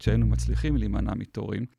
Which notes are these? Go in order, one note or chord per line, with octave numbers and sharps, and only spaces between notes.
A#1